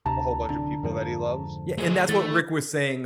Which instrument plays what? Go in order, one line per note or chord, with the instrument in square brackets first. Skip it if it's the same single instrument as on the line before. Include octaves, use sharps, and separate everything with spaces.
[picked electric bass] D2 [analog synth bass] C3 [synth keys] A5 A#5
[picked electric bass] D1 D4 [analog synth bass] D3
[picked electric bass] F2 G#2 F3
[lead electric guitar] A3 G#4
[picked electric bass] E3 [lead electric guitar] A3 [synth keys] A6